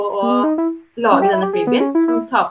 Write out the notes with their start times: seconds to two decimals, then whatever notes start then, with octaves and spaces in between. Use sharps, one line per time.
0.23 A#3
0.30 B3
0.43 D#4
0.58 E4
1.12 C#4
1.22 G4
1.33 E4
1.43 G4
1.53 G#4
1.67 B3
1.80 C#4
1.95 E4
2.08 E4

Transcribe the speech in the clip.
å lage denne freebien som tar